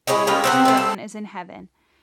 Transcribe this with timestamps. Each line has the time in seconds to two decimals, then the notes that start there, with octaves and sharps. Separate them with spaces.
0.07 E4 G#4 C#5 D#5
0.27 G3 A#3 C#4 F4
0.44 C3 B3 C4
0.65 A3 C4
0.77 A4